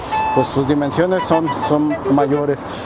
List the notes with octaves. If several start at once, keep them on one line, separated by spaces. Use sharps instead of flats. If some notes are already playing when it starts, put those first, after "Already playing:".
A5
B5
A5
B5
A5
E5
G4
A4
A4